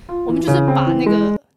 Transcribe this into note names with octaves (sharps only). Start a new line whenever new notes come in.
F4
E3
C#3
C4
E3
G#3